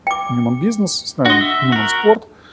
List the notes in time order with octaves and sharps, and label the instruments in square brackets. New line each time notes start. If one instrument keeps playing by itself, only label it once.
[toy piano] G5 D6
[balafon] D4 C6 [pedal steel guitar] F#4 D#5
[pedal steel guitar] E5
F#4 A#4